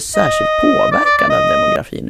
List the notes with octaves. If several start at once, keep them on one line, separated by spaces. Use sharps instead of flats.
D#5
D5
D5
D5
D#5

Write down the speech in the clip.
särskilt påverkade av demografin